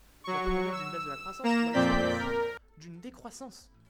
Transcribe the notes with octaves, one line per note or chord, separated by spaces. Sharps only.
F#3 C#6
E6
A#3 A#5 E7
F2 A#2 C4 D5 G6 B6
A#4